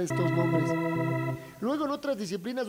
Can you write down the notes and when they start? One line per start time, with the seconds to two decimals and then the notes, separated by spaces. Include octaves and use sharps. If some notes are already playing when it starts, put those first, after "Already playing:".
0.10 C3 E4 E5
0.53 E3
0.96 C3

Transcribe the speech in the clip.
estos nombres. Luego en otras disciplinas